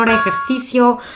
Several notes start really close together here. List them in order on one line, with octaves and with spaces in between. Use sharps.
F6 G#6 C#6